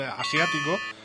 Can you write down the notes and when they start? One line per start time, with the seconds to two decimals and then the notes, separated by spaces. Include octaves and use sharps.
0.19 C#6 B6 F7
0.36 C#6 D#6 A6 D7 D#7 G7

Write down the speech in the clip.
asiático.